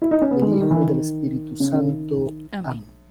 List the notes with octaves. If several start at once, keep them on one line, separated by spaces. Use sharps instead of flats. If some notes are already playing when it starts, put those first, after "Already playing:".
E4
D#4
C#4
B3
G#3
G3
D#3
E3
D#3
C#3
C#3
D#3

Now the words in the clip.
del Hijo y del Espíritu Santo. Amén.